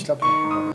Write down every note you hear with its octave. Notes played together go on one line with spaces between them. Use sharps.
D#3 C#6
G#2
D#6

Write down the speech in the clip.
Ich glaube, ja. ja, ja.